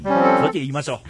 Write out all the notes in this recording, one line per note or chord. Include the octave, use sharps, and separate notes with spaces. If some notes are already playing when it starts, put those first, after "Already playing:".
F3 G3 C4 C#4 A4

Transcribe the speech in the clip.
とだけ言いましょう。